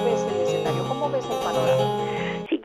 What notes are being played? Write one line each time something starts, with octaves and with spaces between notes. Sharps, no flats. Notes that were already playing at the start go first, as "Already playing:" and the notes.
Already playing: F2 G#3
C3
G#2
D#3
C2 A#3
A#2
C2
A#2
C4
G#2 A#3
C3 C4
F3
C3 C4
C2 G#3
A#2
F2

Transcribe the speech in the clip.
ves el escenario? ¿Cómo ves el panorama? Sí,